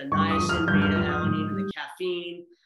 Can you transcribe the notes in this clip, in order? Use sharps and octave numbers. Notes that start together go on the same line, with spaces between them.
G2 C#6
D#6
F3
F6
G2 G6
F6
F3 F6
D#6
G#2
G3